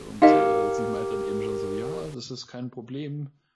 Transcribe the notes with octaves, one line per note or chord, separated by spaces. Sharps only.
D#4 G4 A#4 D#5 F5